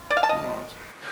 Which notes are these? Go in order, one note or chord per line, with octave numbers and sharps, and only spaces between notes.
D5
F5
A5
D#5